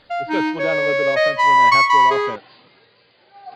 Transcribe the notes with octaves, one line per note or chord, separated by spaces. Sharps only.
F5
D#4
C#5
D#5
B5
C#6
B5
G#4